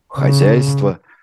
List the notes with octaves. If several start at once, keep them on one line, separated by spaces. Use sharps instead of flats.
C#3